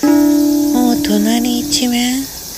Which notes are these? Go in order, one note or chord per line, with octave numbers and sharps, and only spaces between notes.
D4 E4